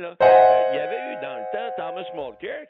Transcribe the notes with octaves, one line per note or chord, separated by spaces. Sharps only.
C5 D#5 E5 F#5 G#5